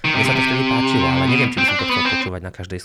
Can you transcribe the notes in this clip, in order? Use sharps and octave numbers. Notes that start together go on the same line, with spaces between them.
D#3
C3
C3
C3
B2
C4
D4
C4
B3
C4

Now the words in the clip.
Mne sa to vtedy páčilo, ale neviem, či by som to chcel počúvať na každej